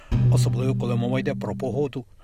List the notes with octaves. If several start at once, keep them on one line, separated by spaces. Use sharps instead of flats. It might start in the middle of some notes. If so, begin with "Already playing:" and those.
B2 G3